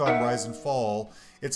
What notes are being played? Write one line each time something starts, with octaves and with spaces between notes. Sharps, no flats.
D#3 E5 F#5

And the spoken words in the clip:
on Rise and Fall, it's